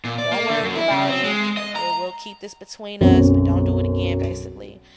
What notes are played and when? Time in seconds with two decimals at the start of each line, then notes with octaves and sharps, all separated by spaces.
0.05 A#2
0.18 D5
0.32 A#3
0.50 D3
0.63 F#2
0.75 E4
0.91 C#3
1.08 C4
1.24 G#3
1.57 D#5
1.76 A#5
3.01 B1 F#2 C4